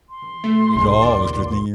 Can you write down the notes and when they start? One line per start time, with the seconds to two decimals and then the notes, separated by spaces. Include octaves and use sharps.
0.09 C6
0.44 A3
0.75 B1 G#3
1.02 A#1 D#2 D5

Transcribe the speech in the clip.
Ja, det hjelper. Bra avslutning.